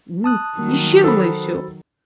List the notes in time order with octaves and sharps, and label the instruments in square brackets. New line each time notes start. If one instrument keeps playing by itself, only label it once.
[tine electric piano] A5 D#6 F#6
[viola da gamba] D#3 F#3 [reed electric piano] G3 A#3
[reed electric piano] F#4 C5 B5 [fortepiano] A4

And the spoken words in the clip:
Ну, исчезло и все.